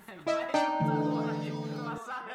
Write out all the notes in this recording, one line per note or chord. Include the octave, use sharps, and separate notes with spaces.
E4 D#5 E5
D4 D#4 G5
D3 E3 A3